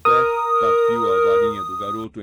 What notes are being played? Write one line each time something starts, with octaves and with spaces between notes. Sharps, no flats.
A#4 D#6